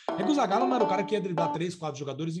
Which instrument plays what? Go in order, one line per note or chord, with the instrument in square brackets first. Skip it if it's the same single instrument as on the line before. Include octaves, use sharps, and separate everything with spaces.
[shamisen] E3
F#3
G3
F#4
E4
D4
D4